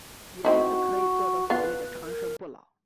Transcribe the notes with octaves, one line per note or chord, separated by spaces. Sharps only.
C4 D#4 E4 F#4
B3 F4 B4
A#4